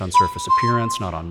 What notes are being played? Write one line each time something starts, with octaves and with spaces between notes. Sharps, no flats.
B5
C6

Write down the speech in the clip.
on surface appearance, not on